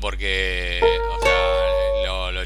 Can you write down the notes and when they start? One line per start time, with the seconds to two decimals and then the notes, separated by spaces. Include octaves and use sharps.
0.82 A#4
1.22 C#5 A5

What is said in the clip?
porque. O sea, lo,